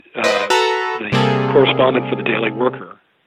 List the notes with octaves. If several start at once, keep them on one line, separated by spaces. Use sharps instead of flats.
B4 C5 D#5
F#4 A4 B4 A#5
C3 G3 A#3 G#4 A4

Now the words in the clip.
uh, the correspondent for the Daily Worker,